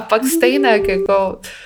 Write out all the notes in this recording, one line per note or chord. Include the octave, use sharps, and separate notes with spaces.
C4
E4
F4
G4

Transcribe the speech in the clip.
pak stejně jako